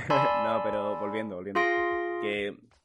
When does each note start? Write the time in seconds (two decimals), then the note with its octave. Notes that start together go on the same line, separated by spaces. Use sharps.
0.10 D5 G#5 A5 B5 C6 E6
1.55 F4 G#4 F5 C6 A#6 D7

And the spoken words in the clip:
no, pero volviendo, volviendo. Que...